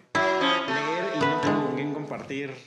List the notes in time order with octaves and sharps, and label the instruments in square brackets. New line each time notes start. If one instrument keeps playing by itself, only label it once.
[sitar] F#3 [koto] E4
[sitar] F3 C#4
A3
[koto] B3 B4
D3 G#3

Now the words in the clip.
Leer y no tengo con quién compartir